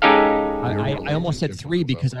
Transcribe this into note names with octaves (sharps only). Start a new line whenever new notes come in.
G#3 C#4 D#4 G4 A4 F5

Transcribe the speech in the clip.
I, Your I, I almost said three because over.